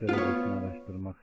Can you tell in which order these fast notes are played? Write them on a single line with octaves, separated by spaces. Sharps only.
F4 B3 C#5